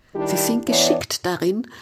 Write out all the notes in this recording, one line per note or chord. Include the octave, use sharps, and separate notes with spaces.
D#3 G3 D4 E4 G4
E3 B3 D4 C#5 D5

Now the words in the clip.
Sie sind geschickt darin,